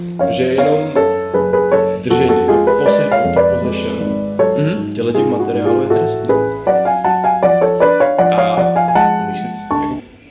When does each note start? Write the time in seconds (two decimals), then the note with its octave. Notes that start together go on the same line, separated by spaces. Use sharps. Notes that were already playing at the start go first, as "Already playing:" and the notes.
Already playing: F3
0.19 F#2 C#5 F5
0.57 B3 C#5 F5
0.95 F#2 A4 C#5
1.34 F#1 G#4 B4
1.53 G#4 B4
1.72 F#1 A4 C#5
2.10 F2 F#4 A4
2.29 F#4 A4
2.48 G#3 F4 G#4
2.67 G#4 B4
2.86 G#3 B4 D5
3.12 C#5 F5
3.24 F2
3.36 B4 D5
3.62 G#3
4.00 G#1
4.39 F#3 A4 C#5
4.76 G#2
5.15 G#2 F4 G#4
5.39 F#4
5.53 G#2
5.65 F4 G#4
5.90 A2 F#4 A4
6.29 A1 G#4 B4
6.66 F#3 D5 F#5
6.85 F5 G#5
7.04 F#3 F#5 A5
7.24 F5 G#5
7.43 F3 D5 F#5
7.61 A4 C#5
7.80 D4 B4 D5
8.00 C#5 F5
8.18 F3 D5 F#5
8.38 C#5 F5
8.57 F3 D5 F#5
8.76 F5 G#5
8.88 G#5
8.95 G#3 F#5 A5
9.33 G#3
9.71 D2 A5 C#6